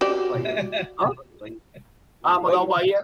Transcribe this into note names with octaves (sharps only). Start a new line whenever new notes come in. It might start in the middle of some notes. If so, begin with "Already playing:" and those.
F#4 G4 D5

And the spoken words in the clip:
Bahia. Ah, mandar o Bahia?